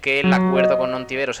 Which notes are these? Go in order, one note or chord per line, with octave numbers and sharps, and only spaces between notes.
F#3
D#5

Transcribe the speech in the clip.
que el acuerdo con Nontiveros